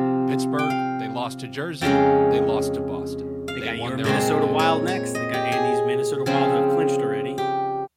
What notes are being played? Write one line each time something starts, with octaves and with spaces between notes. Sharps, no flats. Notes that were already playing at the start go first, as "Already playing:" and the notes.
Already playing: C3 F3 C4 F5
G5
F5
F2 C#3 G#3 C#4 G5
F5
A#2 G#3 C4
C#5
C#5
D#5
G4
G#4
C#3 F3 C4 G#4
G4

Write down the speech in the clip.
Pittsburgh, they lost to Jersey, they lost to Boston. They, they got your Minnesota Wild next. They got Andy's Minnesota Wild who have clinched already.